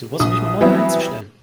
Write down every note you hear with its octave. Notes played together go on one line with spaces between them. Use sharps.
A#1 D#6
E3 F#3 G3 B3 C4 E5